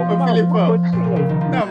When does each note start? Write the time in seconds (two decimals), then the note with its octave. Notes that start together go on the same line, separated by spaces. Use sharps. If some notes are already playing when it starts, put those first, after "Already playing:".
Already playing: F3
0.93 A#2
1.04 C3
1.16 C#3
1.29 D#3
1.41 F3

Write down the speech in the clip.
Alguma, Ô, alguma coisa tem aí. Não, né?